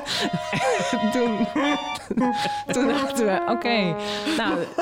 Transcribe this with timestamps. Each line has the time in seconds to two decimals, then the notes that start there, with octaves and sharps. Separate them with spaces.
0.14 D#5 F5 B5
1.62 F#5 A5 A#5 D6
2.22 G#5
2.68 C#4
3.32 F4
3.63 G#3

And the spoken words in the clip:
toen, toen dachten we, oké, nou,